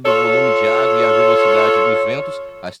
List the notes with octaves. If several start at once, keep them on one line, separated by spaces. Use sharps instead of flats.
F4 A4 C#5